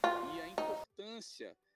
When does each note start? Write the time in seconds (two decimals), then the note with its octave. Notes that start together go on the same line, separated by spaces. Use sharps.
0.04 F4
0.58 D#4